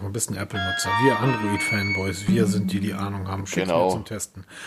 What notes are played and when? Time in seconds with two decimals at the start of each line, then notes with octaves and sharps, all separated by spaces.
0.55 F5 G#6
0.87 A#5 D6
1.25 D#4 E6
1.55 C#7
2.28 F#3 G3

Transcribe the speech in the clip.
Du bist ein Apple-Nutzer. Wir Android-Fanboys, wir sind die, die Ahnung haben. Schick's genau. zum Testen.